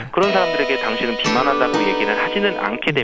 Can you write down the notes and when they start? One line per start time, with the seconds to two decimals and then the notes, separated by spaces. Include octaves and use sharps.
0.23 B3 D#5 E5
1.24 B3 D4 G4 A4
1.74 D#4